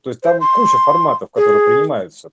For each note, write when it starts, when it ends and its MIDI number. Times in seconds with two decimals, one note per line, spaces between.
0.23 0.37 72
0.40 1.15 84
1.37 1.84 68